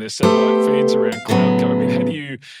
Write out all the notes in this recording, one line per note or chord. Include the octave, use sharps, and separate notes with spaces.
A3 B3 G4 A4 C5
F5
A2 C#3 F#3 B3